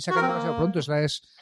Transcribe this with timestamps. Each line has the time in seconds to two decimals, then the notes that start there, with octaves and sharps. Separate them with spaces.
0.10 F#4
0.16 A#4
0.22 C4
0.28 A#3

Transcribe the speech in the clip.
sacan demasiado pronto. Esa es